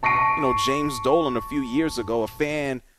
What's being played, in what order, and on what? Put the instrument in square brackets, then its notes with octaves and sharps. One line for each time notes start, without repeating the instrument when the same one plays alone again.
[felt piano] A5 C#6 A#6 C7 D7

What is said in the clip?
you know, James Dolan a few years ago. A fan